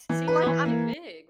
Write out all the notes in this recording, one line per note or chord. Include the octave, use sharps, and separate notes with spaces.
E3
B4
E3
A#3